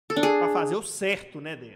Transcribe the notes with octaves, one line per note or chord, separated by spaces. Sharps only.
A4
D4
G#4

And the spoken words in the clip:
Pra fazer o certo, né, Dê?